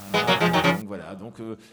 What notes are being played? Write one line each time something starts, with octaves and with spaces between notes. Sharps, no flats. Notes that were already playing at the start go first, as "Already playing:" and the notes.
G#3 B3
F#3 A#3
F3 G#3
D#3 F#3
C#3 F3